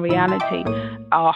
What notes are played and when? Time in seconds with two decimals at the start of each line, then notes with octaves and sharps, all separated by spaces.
0.09 A1 A#2 D#3 E4 E6
0.28 A5 C6 E6
0.40 D#5 E5 G5 D6
0.65 B1 A2 A#3 C#5 D#6